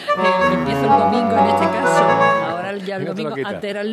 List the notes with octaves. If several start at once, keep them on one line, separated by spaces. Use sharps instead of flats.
D5
F#3
C#5
E2 C#5
C#3
G2 C#4
G2 B3
F#3 C#4
F#3 E4
E3 B4
D5
A2 C#5
C#5
A2